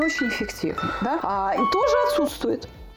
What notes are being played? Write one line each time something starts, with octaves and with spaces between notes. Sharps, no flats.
B6
F#6
E6
C#6
D5